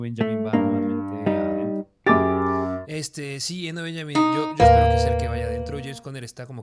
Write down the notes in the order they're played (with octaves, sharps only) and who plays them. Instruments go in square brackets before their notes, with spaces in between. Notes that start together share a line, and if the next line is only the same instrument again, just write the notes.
[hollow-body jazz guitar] A3
[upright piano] G2 [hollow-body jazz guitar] A#3
[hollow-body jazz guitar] G3 D#4
[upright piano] F#2 D6 A6 [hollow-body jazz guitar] G4 G#4
[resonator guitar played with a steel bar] D#4
[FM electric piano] D#2 A2 B4 [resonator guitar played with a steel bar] A#3